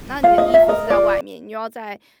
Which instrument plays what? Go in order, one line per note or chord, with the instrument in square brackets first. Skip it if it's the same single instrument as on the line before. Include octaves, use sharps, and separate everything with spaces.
[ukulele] F4 F5
D#5
F4
E5
A#4 D#5
F4 D5